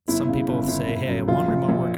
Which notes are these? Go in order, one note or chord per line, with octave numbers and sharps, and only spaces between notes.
G1 E4
C#3
G1
G1
G1
F#2
A#1 F4
A#1
A#1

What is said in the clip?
Some people say, Hey, I want remote work.